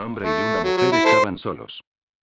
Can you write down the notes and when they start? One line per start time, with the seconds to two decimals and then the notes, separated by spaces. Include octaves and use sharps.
0.22 A3
0.64 F#3
0.78 F#3
0.92 E4
1.06 E4 A4 C5